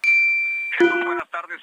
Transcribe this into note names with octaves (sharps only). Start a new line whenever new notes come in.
D7
F4